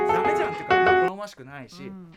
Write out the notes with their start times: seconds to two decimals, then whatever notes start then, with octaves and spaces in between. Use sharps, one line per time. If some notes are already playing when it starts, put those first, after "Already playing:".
Already playing: F#4 G#4
0.09 A4
0.25 G#4
0.71 F#4
0.87 F#4